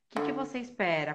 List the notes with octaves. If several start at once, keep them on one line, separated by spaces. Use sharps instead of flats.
D3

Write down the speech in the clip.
O que, que você espera?